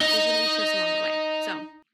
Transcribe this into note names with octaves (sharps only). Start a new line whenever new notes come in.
D#4 D#5